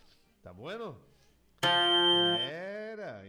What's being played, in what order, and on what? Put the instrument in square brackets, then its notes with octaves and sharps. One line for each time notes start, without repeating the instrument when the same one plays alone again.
[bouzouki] F3 [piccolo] G7